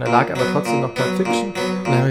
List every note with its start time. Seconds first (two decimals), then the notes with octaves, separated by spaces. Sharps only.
0.06 A#2
0.36 F#3 B3
0.66 A#2
0.96 F#3 B3
1.26 A#2
1.56 F#3 B3
1.85 A#2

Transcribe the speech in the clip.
da lag aber trotzdem noch Pulp Fiction. Und dann haben wir